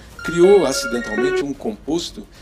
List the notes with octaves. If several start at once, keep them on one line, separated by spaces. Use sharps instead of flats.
F6
C#5
F6
A#6
F#4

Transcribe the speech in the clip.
criou acidentalmente um composto